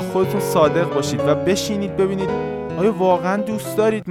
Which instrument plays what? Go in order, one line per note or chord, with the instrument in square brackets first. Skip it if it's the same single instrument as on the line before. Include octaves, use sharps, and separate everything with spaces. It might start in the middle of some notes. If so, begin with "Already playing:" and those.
Already playing: [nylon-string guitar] F#3
[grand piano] A#4
[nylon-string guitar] C#3
[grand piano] A#4
[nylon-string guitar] D3 [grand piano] B3 B4
[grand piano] D4 D5
[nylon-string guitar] F#2
[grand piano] C#4 C#5
[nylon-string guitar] D#3
D#2
[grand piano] A#4
[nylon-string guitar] G#3 [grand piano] B3 B4
[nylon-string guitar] E3
[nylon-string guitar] F3 [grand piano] C4 C5
[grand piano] C4 C5
[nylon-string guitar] C3
[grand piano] E4 E5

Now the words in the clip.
خودتون صادق باشید و بشینید ببینید آیا واقعا دوست دارید